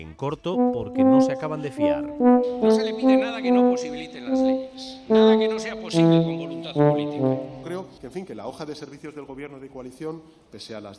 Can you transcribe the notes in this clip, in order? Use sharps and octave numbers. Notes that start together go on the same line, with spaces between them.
B3
C4
D4
B3
A3
C4
B3
C4
A3
E3
D3
C3